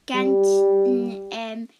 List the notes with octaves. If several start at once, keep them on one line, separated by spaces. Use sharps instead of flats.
G3